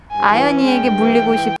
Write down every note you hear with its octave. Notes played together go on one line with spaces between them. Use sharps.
G2 G#5
E3
C#4
G#3 G5
G2
E3
G#2
E3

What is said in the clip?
아연이에게 물리고 싶,